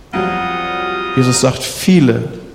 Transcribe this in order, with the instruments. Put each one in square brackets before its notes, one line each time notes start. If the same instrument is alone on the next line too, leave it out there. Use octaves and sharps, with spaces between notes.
[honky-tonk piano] F2 F#3 G3 [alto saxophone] F4 [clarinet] F#5 [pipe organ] A#5 D#6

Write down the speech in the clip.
Jesus sagt, viele